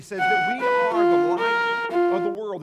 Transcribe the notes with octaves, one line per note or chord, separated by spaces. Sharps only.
F#5
B4
F4
A#4
F4